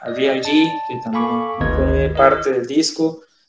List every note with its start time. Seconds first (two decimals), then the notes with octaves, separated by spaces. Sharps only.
0.06 D5 D#5
0.45 A5
1.13 A4 F5 G#5 B5 C#6 D6
1.61 G1 D2 D#3 B4 D#5 G#6
2.16 E4 A#4 D#5